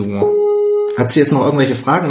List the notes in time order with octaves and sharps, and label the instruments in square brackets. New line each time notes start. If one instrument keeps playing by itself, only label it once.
[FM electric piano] G#4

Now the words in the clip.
War. hat sie jetzt noch irgendwelche Fragen?